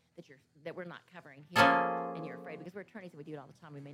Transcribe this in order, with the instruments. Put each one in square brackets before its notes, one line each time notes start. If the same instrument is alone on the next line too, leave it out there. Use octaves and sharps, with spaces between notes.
[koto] F3 A#3 C#4 F4 G#4 A4